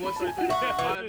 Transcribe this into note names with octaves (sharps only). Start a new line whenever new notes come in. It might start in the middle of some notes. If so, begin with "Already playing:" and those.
B5
A5
G#5
F#5
F#4 E5
E3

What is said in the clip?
was 33%. My